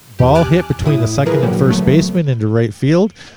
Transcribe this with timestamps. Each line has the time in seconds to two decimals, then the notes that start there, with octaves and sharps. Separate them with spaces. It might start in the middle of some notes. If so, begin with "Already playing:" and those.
0.19 E2 G4
0.35 G#5 A5 D6 F6 F#6
0.84 A2 E4 D#6
1.25 E3 F3 G#4 A#4 B4
1.42 A#2 D3 F#3 G3
1.69 F#3 A3 B3